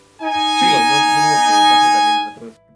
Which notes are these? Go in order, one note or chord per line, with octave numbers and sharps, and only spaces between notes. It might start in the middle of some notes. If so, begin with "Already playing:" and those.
D#4 G#5